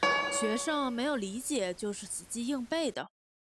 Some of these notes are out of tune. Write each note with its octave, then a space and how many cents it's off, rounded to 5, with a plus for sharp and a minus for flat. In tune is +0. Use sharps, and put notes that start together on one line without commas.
C#5 +30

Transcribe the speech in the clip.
学生没有理解就是死记硬背的。